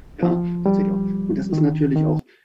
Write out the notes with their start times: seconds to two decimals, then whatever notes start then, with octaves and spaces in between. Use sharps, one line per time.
0.23 F3
0.66 G3
1.53 D#3
1.96 D#3